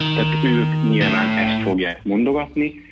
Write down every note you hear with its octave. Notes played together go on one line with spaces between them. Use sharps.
D#3
A2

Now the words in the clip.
Tehát ők nyilván ezt fogják mondogatni,